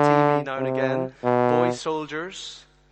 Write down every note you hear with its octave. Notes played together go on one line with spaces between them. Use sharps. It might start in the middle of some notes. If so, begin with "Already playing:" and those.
Already playing: D3
C3
B2